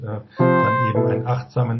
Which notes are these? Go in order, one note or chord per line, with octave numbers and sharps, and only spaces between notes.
C3 F3 C4 C5
B2 B3 E4 A4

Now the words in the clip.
äh, dann eben einen achtsamen